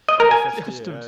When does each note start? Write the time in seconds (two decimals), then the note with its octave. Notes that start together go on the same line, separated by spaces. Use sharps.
0.09 D#5
0.20 A#4
0.31 G#5